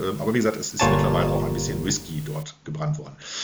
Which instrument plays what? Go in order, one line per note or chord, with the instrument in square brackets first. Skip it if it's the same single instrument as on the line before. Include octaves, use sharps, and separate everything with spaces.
[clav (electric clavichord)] G1 A#2 F4 C#5 G#5 A5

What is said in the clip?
Ähm, Aber wie gesagt, es ist mittlerweile auch ein bisschen Whisky dort gebrannt worden.